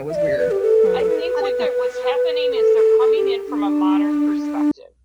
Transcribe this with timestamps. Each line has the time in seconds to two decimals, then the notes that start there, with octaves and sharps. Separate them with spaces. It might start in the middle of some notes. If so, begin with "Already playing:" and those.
0.10 E5
0.15 D5
0.38 B4
0.51 G4
0.62 A4
0.86 B4
1.00 A4
1.10 B4
2.53 A4
2.77 A4
3.00 A4
3.15 G4
3.48 D4
4.43 D4